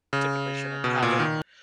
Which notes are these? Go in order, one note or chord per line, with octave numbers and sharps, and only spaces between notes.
C#3
B2
A#2
D#3